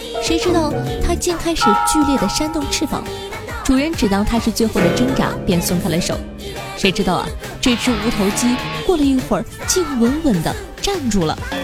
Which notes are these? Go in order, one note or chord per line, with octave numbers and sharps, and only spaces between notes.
A#4 E5 F5
G1 A#3 D#4 E4
C3 C#4 A#4 F#5
D2
G#5 A#5 E6 F6
C#2 C3 E3 G#3
D#2 D#3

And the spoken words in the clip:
谁知道它竟开始剧烈的扇动翅膀。主人只当它是最后的挣扎，便松开了手。谁知道啊，这只无头鸡过了一会儿，竟稳稳的站住了，